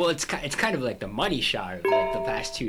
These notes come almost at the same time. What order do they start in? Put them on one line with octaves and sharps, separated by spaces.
G4 A#5 E5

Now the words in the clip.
Well, it's ki- it's kind of like the money shot of like the past two